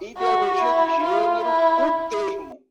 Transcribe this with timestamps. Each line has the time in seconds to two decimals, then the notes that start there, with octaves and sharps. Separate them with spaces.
0.19 F#4
0.61 E4
1.03 F4
1.45 E4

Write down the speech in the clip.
ideologia de gênero, o termo